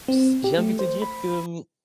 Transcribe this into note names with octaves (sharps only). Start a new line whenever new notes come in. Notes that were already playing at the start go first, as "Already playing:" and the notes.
C4
G4
A3
C5
B5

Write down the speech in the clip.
J'ai envie de te dire que